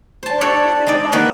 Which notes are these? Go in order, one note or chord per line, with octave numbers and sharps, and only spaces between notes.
C5 A5
D4 G4 A4 C#5 D5
G#3 C4 D#4 D5
D#3 A#3 B3 B4